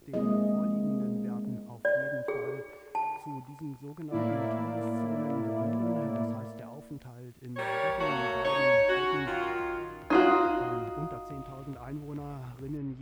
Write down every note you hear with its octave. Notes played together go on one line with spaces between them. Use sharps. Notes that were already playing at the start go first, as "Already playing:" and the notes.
G#3 A#3 C4 E4 G#4 D#5
D5
G#4
A5
A2 A#3 E4 D5
G3 A#4 C#5
A3 A#3 F#4 C#5
D#4 C#5
C#4 F#4
F#2 D#3 F4
D#4 F4 F#4